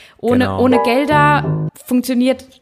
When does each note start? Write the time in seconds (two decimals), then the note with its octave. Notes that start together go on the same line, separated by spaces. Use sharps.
0.71 A#4 D5 G#5 B5
1.11 D2
1.44 G#1